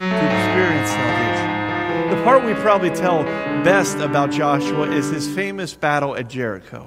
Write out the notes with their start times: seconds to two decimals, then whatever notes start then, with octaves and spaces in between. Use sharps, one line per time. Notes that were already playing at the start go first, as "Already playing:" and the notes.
Already playing: F#3
0.11 A3
0.30 G#2
0.50 G#2
0.70 G#2
0.90 G#2
1.09 F3
1.29 G#2
1.49 G#2
1.69 F3
1.89 E3
2.08 G#3
2.28 G#3
2.47 C#4
2.67 G#3
2.87 E3
3.07 C#4
3.26 G#3
3.46 D3
3.66 G3
3.85 D3
4.05 D3
4.25 D3
4.45 B3
4.65 G3
4.84 D3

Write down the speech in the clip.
to experience salvation. The part we probably tell best about Joshua is his famous battle at Jericho.